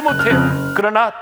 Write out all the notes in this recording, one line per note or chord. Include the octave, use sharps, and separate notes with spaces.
F#1 F#6
F6
F2 C#3 F#6
F#1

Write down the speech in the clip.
못해요. 그러나